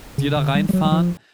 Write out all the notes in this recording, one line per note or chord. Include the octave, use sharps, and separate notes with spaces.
C#3
D3
G3
G3
F#3
F#3
F3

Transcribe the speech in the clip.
dir da reinfahren,